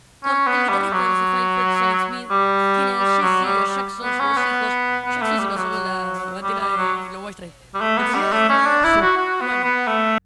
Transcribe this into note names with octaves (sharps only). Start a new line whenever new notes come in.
C#4
B3
G3
F#3
G3
G3
F#3
G3
G3
B3
C#4
B3
B3
A3
G3
F#3
G3
G3
F#3
G3
A3
B3
G3
A3
C#4
D4
E4
F#4
F#4
B3
B3
A3